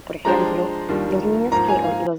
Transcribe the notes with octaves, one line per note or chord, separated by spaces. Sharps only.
F3 G#3 D4 G4 C5 A#5
D#2 D#3 G3 D4 F4
G#2 F3 A#3 A#5
G#5
F5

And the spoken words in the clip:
por ejemplo, los niños que, los